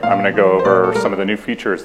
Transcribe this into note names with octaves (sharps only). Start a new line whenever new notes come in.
A#2 F5
F3
C5
A#2 D5
A4
G3 A#4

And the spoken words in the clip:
I'm going to go over some of the new features